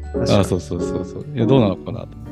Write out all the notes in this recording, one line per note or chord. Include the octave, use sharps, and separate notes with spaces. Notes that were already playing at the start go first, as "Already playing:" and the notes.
F#3 C#4 G#4
F#3 C#4 G#4
E3 A3 D#4 F#4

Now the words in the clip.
あそうそうそうそう。いや、どうなのかなと。